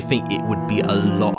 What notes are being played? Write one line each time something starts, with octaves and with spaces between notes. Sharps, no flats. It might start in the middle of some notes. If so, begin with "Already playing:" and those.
Already playing: A#2 E3
G2 F3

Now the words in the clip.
think it would be a lot